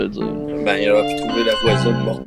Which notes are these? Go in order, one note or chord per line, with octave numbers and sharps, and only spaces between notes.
D3 A3
F5
C4 C5 F#6
C2 C3 F#3 E5 G5 G#5